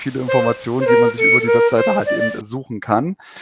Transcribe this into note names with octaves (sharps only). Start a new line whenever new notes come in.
C5
C5
A#4
A4
A4
A#4
C5
D5
D5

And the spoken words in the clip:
viele Informationen, die man sich über die Webseite halt eben suchen kann.